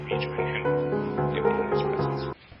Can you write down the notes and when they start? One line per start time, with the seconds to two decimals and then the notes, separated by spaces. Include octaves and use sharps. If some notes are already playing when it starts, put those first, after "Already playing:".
Already playing: D2
0.11 D2 A#4
0.38 D2 A#4
0.65 D3 B4
0.92 G#3
1.18 D2
1.36 A4
1.45 G#3 A#4
1.58 A#4
1.71 D2 G#4
1.85 G4
1.99 C#2 G#4